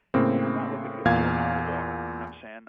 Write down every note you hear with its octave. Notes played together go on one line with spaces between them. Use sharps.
A2 C#3 A#3 C4
E2 A#2 F5 G#6